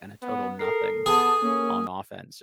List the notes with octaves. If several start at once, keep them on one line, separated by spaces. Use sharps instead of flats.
B3
A4 A#4 C7
B3 G#4 A5
A#3 C#4